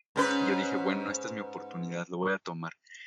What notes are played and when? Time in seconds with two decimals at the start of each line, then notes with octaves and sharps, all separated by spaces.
0.16 G#2 C#4 B4